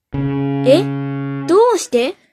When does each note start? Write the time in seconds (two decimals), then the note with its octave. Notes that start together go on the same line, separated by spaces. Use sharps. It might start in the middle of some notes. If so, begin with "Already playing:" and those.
0.14 C#3